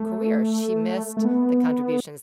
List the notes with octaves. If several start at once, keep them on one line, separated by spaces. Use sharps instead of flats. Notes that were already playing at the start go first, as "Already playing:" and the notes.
Already playing: A3
A3
B3